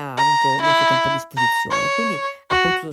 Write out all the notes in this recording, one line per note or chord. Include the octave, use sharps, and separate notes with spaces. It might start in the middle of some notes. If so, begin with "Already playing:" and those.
A#5
E4
A#5
C#5
F#4